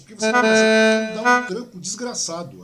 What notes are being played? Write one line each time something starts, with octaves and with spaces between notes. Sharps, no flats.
A3
B3
A3
B3